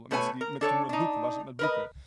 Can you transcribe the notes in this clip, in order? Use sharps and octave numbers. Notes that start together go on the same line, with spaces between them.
B2 A3 B4 C#5 G#5
A#4
D4 A4 C#5 D5
D4 D#4
A#4 B4 D#5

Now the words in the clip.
Met mensen die met, toen met boeken was het met boeken.